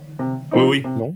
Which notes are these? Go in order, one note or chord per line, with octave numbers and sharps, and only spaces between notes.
C3
F3 C4 D#4
C3